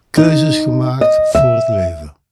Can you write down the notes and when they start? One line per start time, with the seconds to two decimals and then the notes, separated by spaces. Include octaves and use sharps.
0.17 D#4
1.01 D#5
1.35 E5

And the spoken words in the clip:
keuzes gemaakt voor het leven.